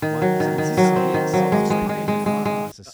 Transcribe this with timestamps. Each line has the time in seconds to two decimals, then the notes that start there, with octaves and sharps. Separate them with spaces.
0.02 D#3
0.22 F#3
0.40 D#3
0.58 D#3
0.77 F#3
0.96 C4
1.14 D#3
1.33 F#3
1.52 G#3
1.70 G#3
1.89 G#3
2.08 G#3
2.26 G#3
2.45 G#3